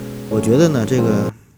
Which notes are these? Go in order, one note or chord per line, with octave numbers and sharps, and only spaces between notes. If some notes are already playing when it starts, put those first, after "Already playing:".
Already playing: B2 G#3 C#4
G#2 D#3 F#3 A3 C#4
A#2 F3 G#3 C4